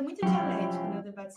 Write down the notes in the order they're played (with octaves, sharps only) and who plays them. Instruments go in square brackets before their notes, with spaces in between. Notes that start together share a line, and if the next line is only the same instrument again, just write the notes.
[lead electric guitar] F3 G4 [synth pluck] F#3 [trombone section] C#4 E4